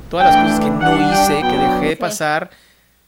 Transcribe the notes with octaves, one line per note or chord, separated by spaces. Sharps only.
E3 A3 D4 G5
G3 D4 F#5
G5
F#3 B3 D4 G5